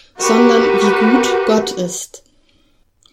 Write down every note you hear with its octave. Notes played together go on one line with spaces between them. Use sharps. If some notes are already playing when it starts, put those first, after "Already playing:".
F#4 G4 A#4 B4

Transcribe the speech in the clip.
sondern wie gut Gott ist.